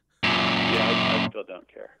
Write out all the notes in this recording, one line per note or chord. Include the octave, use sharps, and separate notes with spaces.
F#2 A#2